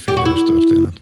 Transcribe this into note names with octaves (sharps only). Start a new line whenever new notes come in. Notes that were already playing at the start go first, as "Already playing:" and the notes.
G4
F#4
E4